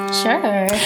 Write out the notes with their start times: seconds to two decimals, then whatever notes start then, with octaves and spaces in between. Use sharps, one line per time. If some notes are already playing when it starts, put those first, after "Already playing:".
Already playing: G3